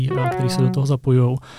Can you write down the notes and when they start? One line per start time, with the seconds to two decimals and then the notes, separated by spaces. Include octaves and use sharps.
0.10 F#4
0.17 B4
0.24 F4
0.31 F#3